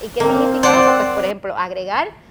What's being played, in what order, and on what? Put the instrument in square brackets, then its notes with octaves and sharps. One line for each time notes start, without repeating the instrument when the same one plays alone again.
[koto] A#3 [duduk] C4
[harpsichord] C5 F#5 [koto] D5